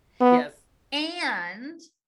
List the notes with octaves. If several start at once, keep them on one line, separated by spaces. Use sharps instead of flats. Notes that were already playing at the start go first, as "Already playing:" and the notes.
B3